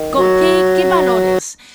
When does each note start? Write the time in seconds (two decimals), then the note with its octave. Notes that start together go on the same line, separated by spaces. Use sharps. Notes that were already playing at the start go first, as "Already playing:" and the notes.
Already playing: D#3
0.18 F#3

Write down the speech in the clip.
qué, valores